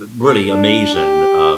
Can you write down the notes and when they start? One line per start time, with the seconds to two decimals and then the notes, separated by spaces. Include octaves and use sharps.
0.24 A4
0.48 D4
0.94 G4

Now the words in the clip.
really amazing